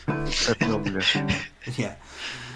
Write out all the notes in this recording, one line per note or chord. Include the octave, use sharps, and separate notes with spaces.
D3 A3 E4 B4
D3 A3 E4 B4
D3 G3 C#4